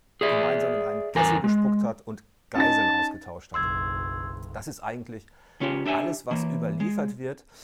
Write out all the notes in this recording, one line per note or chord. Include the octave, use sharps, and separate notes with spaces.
G#4 D5 E5
E2 A#4 G#5
G#3
C#4 D#4 A5 A6
F#1 B1 C6 E6 G#6
C#3 C#4 F4 G4
D4 G4 E5 G5 G#5
E3 A#3
G#3